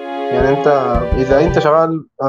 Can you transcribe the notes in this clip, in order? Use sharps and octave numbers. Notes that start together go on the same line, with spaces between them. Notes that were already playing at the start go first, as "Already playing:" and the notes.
Already playing: C#4 F4 G#4
E3
E3 G4 B4 D5
D#3
C#3
C3